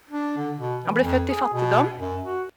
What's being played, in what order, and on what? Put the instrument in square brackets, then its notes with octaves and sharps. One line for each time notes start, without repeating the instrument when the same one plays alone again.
[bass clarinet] D4
D3
B2
E3
F2
G#4
B2
F#2
F#4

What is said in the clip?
Han ble født i fattigdom,